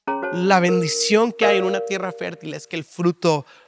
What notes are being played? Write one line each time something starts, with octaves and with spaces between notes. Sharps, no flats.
C#4 G#4 C#5 A#5 C6
F#4 C5 C#5 A5
A#4
G4 A#4 D5 F5